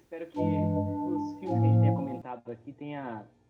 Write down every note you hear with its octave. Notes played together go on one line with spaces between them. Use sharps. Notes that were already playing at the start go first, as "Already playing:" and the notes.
G2 E3 G#3 D4
A2 F3 A#3 C#4